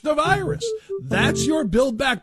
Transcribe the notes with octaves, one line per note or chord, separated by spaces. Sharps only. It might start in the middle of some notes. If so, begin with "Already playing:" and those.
C2 C3 D#3 G4
A4
A#4
A4
G4
E2 C3 E3 A3 G4